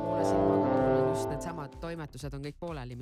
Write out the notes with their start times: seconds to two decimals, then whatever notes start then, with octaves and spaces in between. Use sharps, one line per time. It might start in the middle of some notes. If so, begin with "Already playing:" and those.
Already playing: A2 A3 D4
0.18 G2
0.63 C3